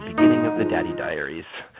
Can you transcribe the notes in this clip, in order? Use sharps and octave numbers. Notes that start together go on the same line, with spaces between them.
G#2 D#4
F3 G#3